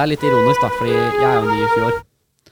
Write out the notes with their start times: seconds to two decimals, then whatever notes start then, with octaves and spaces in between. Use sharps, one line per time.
0.20 B4
0.89 G#4
1.46 A#4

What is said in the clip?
er litt ironisk, da, fordi jeg er jo 29 år.